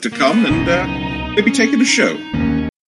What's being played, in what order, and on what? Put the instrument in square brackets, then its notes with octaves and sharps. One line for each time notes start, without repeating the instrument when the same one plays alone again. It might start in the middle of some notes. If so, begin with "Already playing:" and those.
[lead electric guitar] A#3
B3
C#4
[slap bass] C#2 B2 F#3 C#4 [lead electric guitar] D#4
[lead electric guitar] C#4
D#4
D#4
[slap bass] D#2 D#3 A#3 [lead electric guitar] C#4